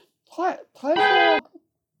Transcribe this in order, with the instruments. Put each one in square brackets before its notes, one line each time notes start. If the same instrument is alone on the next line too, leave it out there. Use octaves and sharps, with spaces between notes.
[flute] G#4 [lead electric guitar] B4 B5 [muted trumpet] G5